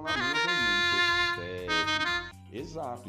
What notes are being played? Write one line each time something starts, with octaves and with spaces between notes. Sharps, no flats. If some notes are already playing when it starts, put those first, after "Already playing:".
D#4
G#4
F4
A#4
F4
D#4
D#4
D#4
F4